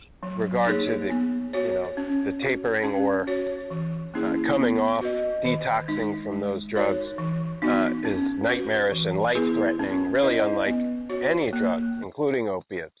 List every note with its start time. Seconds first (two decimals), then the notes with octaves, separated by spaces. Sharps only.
0.23 F#3
0.67 A#3 D#4 G#4 C#5
1.10 B3
1.53 F#4 C#5
1.97 C#4
2.40 F#4 C#5
2.83 C#4
3.27 F#4 C#5
3.70 E3
4.14 A#3 C#4 E4 G#4
4.57 B3
5.01 F#4 B4 D#5
5.45 D#3
5.88 G#3 D#4
6.31 G#3
6.75 D#4 F#4 A#4 C#5
7.18 E3
7.62 B3 D#4 F#4
8.05 C#4
8.49 F#4 B4
8.92 E3
9.35 B3 E4 G#4 B4
9.79 C#4
10.23 E4 B4 D#5
10.66 B3
11.10 F#4 C#5
11.53 A#3